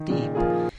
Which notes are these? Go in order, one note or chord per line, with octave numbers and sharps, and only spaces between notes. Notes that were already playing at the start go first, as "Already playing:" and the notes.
Already playing: D#3
A#2 C#3
F3 A#3 F4 G#4